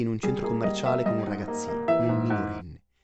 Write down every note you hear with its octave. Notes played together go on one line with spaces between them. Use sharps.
G3 G#4
A#3 G#4
G3 D#5
A#3 E5
G3 D#5
G#2
A#3
A#3
E3 E5
G#2
G#2